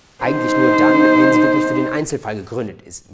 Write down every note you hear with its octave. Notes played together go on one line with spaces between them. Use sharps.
D#4 C5